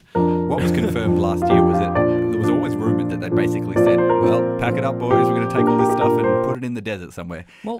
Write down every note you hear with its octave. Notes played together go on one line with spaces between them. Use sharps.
F2 F3 D4 A#4
F2 F3 D4
F2 F3 D4
F4
F2 F3 D4 G4
F4
A#2 F3 D4 D5
A#2 F3 D4
A#2 F3 D4
A#2 F3 D4
A#2 F3 C4 D5
D5
C5
A#4
A#2 F3 C4
A#2 F3 C4
A#2 F3 C4 G4
A#2 A#3 D4 G4
A#4
G4
G4
A#2 A#3 D4 A#4
C5